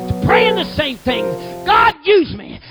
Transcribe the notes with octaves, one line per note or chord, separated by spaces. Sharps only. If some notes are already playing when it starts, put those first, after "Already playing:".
Already playing: B2 F#3 B3
A4 B4
F2 C3 F3 A#4 C5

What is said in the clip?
praying the same thing. God, use me.